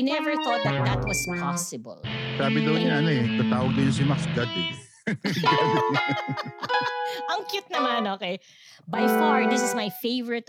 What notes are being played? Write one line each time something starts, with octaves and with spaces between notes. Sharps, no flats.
D#4
A#5
C#5
C#3
B2
G1
D7
F3
C2 A3
A3
A2
F2 A2
C#2 E3
E4
F4 A4 B5 C#6
F4 G#4
B4 G#5
B3 D5
G3 A3 B4 F#5